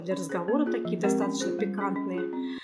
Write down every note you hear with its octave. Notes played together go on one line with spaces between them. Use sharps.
C#4
G#4 C5
A#3
F4 G#4
F3
G#3 C4 G4 A#4
C#4
F4 G#4 C5
G3
C#4 G#4
C#4
F4 G#4
C4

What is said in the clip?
для разговора такие достаточно пикантные.